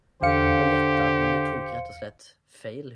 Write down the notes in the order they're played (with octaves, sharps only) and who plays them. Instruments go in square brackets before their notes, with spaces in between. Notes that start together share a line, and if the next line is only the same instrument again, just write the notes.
[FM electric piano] E2 F5 C#7 [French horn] D3 [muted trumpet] G4 [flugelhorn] C5